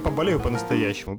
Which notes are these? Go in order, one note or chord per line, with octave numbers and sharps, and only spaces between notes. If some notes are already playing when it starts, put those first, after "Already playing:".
Already playing: G#2 A#3
G#3
A2
B3
F3 A#4
G2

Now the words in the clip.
поболею по-настоящему.